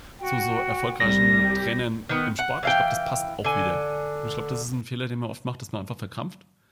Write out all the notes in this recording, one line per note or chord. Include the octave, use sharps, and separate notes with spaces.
F#4 G5
C2 G3 A#6
G4
D#3 B3
F#5
E3 F5 G5
D3 G#5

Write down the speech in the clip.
zu so erfolgreichen Trainern im Sport. Ich glaube, das passt auch wieder. Und ich glaube, das ist ein Fehler, den man oft macht, dass man einfach verkrampft.